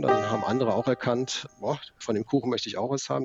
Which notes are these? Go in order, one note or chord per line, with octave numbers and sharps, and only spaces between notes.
G4 D#5